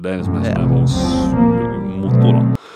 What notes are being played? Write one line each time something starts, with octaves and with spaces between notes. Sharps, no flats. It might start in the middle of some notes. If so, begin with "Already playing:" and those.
F#2 A2 C3
A1 F2 C3
F#1 D2 F3 F#3 C4
A#2 F3 A#3
G3
B2 D3 F#3 A3 C4